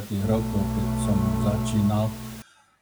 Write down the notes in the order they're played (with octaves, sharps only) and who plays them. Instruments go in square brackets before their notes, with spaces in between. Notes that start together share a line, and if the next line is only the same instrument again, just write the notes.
[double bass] B1 A3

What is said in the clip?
rokov, keď som začínal,